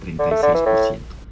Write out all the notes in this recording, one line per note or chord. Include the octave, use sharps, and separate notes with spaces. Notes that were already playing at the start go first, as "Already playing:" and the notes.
D3
A3
D3
E3
A2